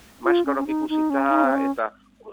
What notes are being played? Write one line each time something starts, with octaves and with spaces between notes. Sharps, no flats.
F4
C#4
C#4
D#4
D#4
C#4
D#4
C4
C#4